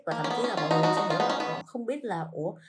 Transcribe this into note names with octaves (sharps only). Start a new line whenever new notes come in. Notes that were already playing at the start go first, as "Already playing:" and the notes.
A#3
C#4
B3
C#4
C#4 F4
D#4 F#4
D#4 F#4
D#4 F#4
C#4 F4
B3 D#4
C#4
B3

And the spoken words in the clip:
Và thậm chí là mọi người cũng sẽ hiểu là họ không biết là ủa